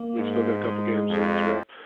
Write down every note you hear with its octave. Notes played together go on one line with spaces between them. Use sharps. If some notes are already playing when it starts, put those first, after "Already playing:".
Already playing: A#3
G#2
G#3
F2